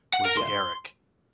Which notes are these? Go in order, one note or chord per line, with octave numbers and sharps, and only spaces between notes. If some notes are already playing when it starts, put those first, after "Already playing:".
F#5
A#4
C6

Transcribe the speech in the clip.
was Yeah. Garrick.